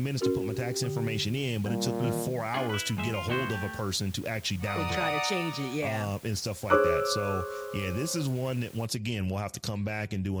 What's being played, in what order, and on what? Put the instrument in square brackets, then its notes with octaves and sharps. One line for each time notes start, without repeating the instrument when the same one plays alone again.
[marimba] C#4 F#4 A#4
[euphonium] G4
[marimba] D3
[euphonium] A#2 [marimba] G3
[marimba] D#3 E3
[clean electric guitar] B3 D4 F4 G#4
E4 B4
E2 G#3 E5
F4
D#2 A2 B3 E4 F#4 C5
A3 G4
[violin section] D5 F#5 A#5 D#6
[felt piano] G#4 C5 C#5 D6 E6 F#6